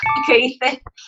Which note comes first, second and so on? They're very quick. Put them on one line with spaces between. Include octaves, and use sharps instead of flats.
C#7 A5 D6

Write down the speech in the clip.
que hice